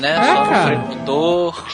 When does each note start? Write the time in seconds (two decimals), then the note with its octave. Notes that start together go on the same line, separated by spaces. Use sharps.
0.17 B3 G#4 G#5
0.28 G#4 G#5
0.33 G#3
0.38 G#4 G#5
0.48 F3 G4 G5
0.64 A#2
0.79 C3
0.95 E3
1.11 E3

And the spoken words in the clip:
né? É, Só no cara. freio motor.